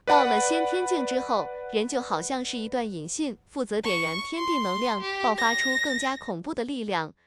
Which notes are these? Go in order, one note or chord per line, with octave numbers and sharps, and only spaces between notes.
B4 D5 F#5 B5
C#6
C6
G4
A#6